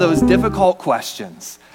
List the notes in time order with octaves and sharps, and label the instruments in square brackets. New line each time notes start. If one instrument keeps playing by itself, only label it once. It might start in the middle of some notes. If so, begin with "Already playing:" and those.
Already playing: [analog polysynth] C#3 G#3 D#4 G4
[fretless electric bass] C#4
[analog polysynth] C#2 [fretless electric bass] B3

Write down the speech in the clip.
those difficult questions,